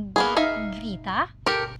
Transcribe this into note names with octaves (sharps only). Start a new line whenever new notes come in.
A#3 B3 G#4
D#4 E5 F5
G4 A4 A#4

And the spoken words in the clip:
Grita.